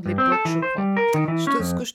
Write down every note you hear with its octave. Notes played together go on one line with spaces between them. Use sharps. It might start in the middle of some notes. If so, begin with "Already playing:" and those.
G2
C4
A4
E3
C5
G3
A#4
D#3
E3
C#4
F2